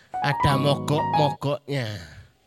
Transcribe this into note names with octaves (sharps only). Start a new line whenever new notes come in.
F#5
G#5
A#5
B5
G#1 G#2 F#3 B3 D#4 C#6
A#5
G#5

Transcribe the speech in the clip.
ada mogok-mogoknya,